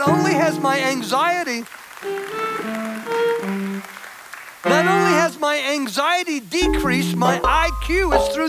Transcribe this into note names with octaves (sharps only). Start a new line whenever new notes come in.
D#3 F3 G#4
G4
A4
A3
A#4
G3
F3
G1 D#4 G4
F3
F4 B4 D5
G#1 C5 C6 D#6
G#3 A4 C#5 A5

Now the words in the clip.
only has my anxiety, not only has my anxiety decreased, my IQ is through